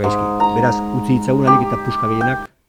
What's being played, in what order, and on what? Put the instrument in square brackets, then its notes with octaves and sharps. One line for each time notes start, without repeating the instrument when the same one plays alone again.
[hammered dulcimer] G#2
A#5
G4
G5